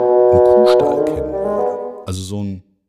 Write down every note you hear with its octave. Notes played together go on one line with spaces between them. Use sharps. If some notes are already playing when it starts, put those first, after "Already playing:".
Already playing: B2
D3
D#3
G3
G#3
B3